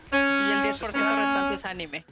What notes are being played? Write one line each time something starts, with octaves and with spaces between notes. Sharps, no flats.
C#4
C#4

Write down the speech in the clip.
Y el 10% Está- restante es anime.